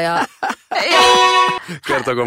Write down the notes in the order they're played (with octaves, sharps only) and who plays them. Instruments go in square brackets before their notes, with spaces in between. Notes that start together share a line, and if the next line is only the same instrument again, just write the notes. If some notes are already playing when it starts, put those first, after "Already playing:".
[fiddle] F#4 B4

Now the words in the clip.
ja, ja Kertooko